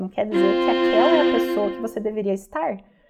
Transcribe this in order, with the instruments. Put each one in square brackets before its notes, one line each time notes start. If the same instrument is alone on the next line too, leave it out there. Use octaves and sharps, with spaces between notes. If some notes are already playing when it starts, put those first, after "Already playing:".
[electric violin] C4 F4